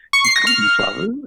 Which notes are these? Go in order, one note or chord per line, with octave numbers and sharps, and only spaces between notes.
C#6
C7
A#6
F6